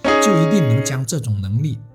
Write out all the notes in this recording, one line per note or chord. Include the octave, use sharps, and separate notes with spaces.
C#4 D#4 G#4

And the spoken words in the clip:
就一定能将这种能力